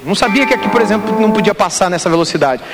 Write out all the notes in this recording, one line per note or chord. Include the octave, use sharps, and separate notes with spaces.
C4 D4 G4
G#2
A3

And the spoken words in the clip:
Não sabia que aqui, por exemplo, não podia passar nessa velocidade.